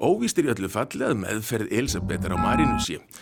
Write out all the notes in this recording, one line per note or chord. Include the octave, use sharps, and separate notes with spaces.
G1 E2 G2 F#3
A#1 E2 A#3 G#5 E6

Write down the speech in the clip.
Óvíst er í öllu falli að meðferð Elisabetar á Marínu sé.